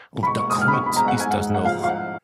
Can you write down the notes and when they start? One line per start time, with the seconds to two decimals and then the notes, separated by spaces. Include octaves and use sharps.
0.23 B5
0.27 B2 C#6
0.39 C#6
0.43 A#3
0.50 D#6
0.58 B1 F6
0.68 B5
0.73 B1 C#6
0.86 B2 B5
0.97 A#5
1.04 B1 F#5
1.19 G#2 G#5
1.31 F#5
1.35 G#2
1.50 G#2 F#5
1.65 F3 F5
1.81 F3 F5
1.89 F#5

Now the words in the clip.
Und der Kurt ist das noch